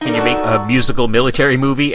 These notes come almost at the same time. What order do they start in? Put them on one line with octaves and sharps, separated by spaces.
D#4 D5 A#4 A4 F#4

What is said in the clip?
Can you make a musical military movie?